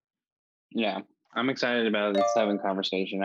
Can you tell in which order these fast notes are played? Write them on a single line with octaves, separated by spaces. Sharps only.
D5 F5 D6